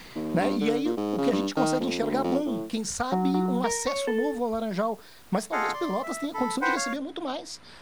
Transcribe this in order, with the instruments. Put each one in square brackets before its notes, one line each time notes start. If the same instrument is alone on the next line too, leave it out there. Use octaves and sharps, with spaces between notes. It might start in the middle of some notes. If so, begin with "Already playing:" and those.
[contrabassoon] D#2
G2
D3
A#2
G#2
C#3
G2
D#3
F2
D2
F2
A2
[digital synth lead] F#3
F#3
A#4
C#5
A4
[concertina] F4 G#4 A4 D#5 F5 F#5
D5 C6
E5
A4 B5
B4 C5 F#5 G5
C#5 F5